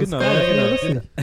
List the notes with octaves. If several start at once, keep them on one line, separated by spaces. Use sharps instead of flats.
C5 C#5 D#5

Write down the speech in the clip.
Genau, ja, genau, genau,